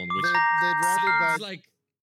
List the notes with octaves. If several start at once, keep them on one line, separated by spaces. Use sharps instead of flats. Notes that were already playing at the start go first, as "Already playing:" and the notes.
Already playing: C7
D6
G6
A#5 A#6
G6
A#5
F6 C7